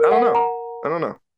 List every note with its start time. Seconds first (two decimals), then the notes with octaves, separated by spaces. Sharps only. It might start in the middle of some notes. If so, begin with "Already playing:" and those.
Already playing: A#4
0.11 F#5
0.35 A#5